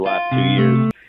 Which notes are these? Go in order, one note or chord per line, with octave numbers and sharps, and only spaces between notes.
F4
C3
A3